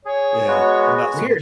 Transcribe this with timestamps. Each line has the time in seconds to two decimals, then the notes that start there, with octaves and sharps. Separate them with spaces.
0.05 G#4 C#5
0.48 G#3 B3 F#4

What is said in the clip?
yeah. And that's weird.